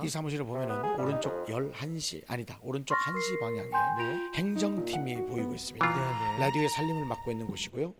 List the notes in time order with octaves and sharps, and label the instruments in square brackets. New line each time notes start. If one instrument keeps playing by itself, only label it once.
[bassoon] C3
B3
G#4
G3
D#4
F2
[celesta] C6 C#6 F6 A6 A#6
A#4 C7
G5 G#5 C6 G6
F4 G6 D7 F7
[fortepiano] D#4
A#2
F#5
F#4
B3
[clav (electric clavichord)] E3 F4 [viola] A#5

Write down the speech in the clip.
네, 이 사무실을 보면은 오른쪽 11시 아니다. 오른쪽 1시 방향에 네. 행정팀이 보이고 있습니다. 네, 네. 라디오의 살림을 맡고 있는 곳이고요.